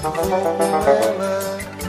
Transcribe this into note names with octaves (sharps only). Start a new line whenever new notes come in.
D#3
E3
F#3
E3
E3
D#3
C#3
A2